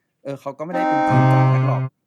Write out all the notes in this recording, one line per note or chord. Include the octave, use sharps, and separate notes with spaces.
C4 D#4
C3